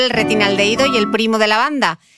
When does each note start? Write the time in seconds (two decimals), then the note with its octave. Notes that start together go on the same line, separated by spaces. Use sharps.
0.14 B2 E3 B3 D4 F#4 F#5
0.76 G#3 C#4 E5 C#6 E6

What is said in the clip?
el retinaldehído y el primo de la banda.